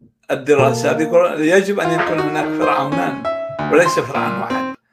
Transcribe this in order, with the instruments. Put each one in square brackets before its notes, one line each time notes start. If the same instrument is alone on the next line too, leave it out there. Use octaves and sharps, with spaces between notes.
[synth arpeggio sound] B2 [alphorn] A#3 [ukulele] A4
[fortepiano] F4
D#4
F#4
D#3
C5
C#4
E5
D2
C6
A#2
C4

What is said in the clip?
الدراسات يجب أن يكون هناك فرعونان وليس فرعون واحد.